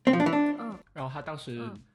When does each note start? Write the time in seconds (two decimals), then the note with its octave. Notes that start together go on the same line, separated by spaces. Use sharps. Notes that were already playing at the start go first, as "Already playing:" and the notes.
0.07 C4
0.13 F3
0.20 D4
0.26 E3
0.33 D4